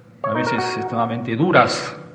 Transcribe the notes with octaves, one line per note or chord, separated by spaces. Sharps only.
C#5
D#4
A#4
F#4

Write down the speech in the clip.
a veces extremadamente duras